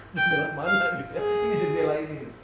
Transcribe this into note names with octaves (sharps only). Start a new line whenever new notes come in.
G5
F5
G#4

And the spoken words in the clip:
Jendela mana gitu ya? Ini jendela ini.